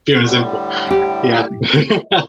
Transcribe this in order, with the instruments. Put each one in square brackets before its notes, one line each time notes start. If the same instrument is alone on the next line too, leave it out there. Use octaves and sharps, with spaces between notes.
[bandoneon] A2 D3 G3
[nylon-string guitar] E4 G4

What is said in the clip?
Pure and simple. Yeah.